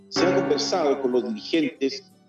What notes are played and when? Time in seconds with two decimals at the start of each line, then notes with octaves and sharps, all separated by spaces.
0.16 C#2 C#3 G4 A4 C#5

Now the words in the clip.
Se ha conversado con los dirigentes